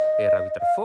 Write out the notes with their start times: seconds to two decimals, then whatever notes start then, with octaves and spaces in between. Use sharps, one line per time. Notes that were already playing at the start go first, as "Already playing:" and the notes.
Already playing: D#5
0.61 F5